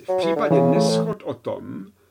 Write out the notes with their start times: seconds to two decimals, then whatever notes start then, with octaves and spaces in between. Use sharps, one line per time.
0.09 F#3
0.23 E3
0.36 D3
0.51 C#3 E3
0.75 C#3 A3
0.89 A2